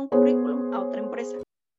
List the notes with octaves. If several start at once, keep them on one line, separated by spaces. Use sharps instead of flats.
B3 G#4 C5 C#5